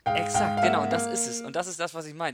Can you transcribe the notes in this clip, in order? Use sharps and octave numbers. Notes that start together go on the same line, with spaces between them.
G#2 F5 G5
G#2 F5 G5
F5
A#3 E5 F#5
A#3